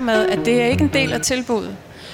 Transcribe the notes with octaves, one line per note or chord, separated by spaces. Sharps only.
F#4
D#3
F#2
D#3
F#6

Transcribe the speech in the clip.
med, at det er ikke en del af tilbuddet.